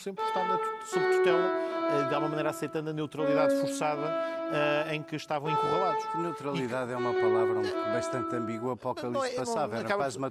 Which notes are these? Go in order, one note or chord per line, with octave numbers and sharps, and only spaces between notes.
A4
F#4
E4
E4
C#4
E4
A4
F#4
E4